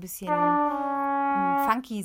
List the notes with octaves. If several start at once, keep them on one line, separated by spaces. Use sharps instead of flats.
D4
C#4